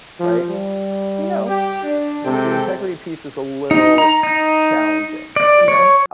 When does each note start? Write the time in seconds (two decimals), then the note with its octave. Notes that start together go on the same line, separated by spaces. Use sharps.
0.20 F3
0.49 G3
1.48 G4
1.83 D4
2.25 C3 G#3 A4 G5
3.71 D#4
3.98 A#5
4.23 D#4
5.36 D5
5.68 C#5